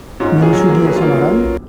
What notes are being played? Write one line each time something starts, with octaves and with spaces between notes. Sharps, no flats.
G#2 C#4 F4
D#3
F4 G#4
F#3
A#3
F#3 G#4 B4
C#4 F4
A#3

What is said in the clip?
민수기에서 말한